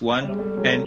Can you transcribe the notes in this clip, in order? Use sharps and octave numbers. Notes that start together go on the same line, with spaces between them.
G3
G#3
G3 A3
F#3 G#3